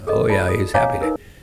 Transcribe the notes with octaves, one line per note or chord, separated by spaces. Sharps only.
G#4 A4 D#5
F4 D5 A5
D#6
C#5 D#5 F5 G#5 A#5 D6
D#4 A#4 B4